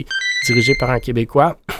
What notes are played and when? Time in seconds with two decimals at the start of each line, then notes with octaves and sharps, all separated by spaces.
0.11 G6
0.21 B6
0.32 B6
0.42 C7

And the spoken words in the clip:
est dirigé par un Québécois.